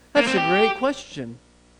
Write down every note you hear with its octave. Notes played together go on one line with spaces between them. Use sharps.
A#3
C4
G4